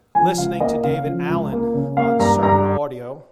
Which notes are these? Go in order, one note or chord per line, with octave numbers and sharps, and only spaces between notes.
F3 G#5
C#2 F5
A#3 D#5
C#3 F5
F3
C#2
A#3
C#3
A#3 F5
G2 A#5
G2 A#5